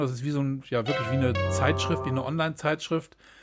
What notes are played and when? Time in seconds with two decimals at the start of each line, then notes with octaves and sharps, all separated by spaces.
0.86 C#2 F#2 D#3 C5 E5 F#5
1.35 C3 C#5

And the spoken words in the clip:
Das ist wie so ein, ja, wirklich wie eine Zeitschrift, wie eine Online-Zeitschrift,